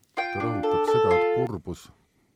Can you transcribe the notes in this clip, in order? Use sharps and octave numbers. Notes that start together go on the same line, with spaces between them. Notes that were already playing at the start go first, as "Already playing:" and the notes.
F4 G5
D4
A4
A4
F4